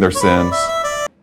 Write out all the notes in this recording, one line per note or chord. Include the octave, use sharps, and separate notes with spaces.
C#5
B4
D5
E5
E5
D5